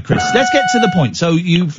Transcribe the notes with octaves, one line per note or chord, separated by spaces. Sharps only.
F#5